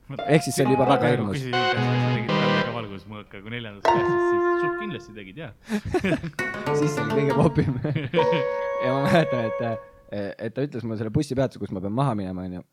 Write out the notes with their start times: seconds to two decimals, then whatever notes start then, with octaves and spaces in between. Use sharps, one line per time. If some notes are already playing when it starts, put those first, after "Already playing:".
0.19 F5
0.65 G#3
0.83 B3 C5
1.53 F#4 C5 F#5
1.77 B2 G#3
2.29 D#3 G3 B4 C5
3.85 F4 E5 A#5
6.39 F#4
6.54 G#3
6.66 D3
6.82 F4
6.97 D4
7.10 A3
7.30 A#3
8.16 B4 C#5 A#5